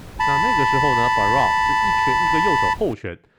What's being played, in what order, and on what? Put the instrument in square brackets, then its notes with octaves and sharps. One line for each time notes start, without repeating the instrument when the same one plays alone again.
[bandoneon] A5 B5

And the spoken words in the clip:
那那个时候呢，Barral 是一拳一个右手后拳